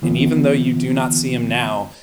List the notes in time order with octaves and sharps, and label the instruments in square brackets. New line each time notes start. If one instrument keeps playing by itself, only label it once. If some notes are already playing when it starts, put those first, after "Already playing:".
[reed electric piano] D3 E3 B3 F4